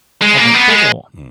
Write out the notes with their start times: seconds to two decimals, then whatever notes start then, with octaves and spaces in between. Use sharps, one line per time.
0.22 G#3
0.37 A#3
0.54 B3
0.70 G#3